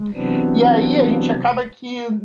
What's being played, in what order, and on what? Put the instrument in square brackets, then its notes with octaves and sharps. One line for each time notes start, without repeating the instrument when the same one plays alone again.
[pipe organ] C3 E3 F#3 B3 C4 D4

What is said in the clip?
Uhum. E aí a gente acaba que